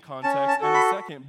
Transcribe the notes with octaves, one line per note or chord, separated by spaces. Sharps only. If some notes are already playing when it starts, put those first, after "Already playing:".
C#4 A5
A5
F#4 A4
B5